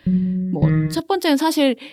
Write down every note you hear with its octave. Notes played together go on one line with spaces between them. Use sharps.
F#3
D#3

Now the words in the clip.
뭐첫 번째는 사실